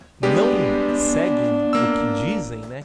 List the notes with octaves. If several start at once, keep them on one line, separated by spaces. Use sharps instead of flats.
G3 G#3 B3 D4 G4
A#3 E6